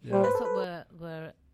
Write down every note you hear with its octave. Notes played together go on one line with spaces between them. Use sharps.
G3 C5
B4
A4
B4